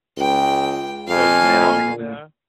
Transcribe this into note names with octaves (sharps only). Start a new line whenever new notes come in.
C#2 G5
F2 F5 G#5